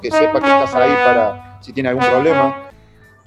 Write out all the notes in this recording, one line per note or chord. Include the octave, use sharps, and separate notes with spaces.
D#4
C#4
B3
B3
C#4